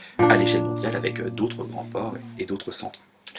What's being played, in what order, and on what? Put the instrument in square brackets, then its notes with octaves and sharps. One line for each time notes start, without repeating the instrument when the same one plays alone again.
[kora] A#2 D4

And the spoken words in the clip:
à l'échelle mondiale avec d'autres grands ports et d'autres centres.